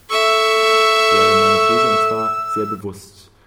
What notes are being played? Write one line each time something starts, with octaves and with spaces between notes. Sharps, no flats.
A4 E5 C#6 E6